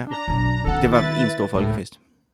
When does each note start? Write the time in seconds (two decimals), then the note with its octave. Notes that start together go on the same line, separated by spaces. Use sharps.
0.06 D4 A#5
0.28 B1 F#2
0.64 D#3 C4 A4 F#5
0.90 E4 B4 A6
1.54 C#2 A2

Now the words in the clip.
Ja. Ja. det var en stor folkefest.